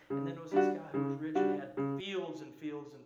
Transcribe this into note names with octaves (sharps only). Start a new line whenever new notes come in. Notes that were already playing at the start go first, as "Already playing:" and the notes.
C#3
G3 D4 F#4
C#3
G3 D4 F#4
C#3